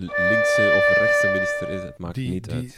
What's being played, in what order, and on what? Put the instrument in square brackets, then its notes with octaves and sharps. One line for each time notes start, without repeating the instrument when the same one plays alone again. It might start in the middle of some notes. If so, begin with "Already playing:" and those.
[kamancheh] D5 [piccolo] A6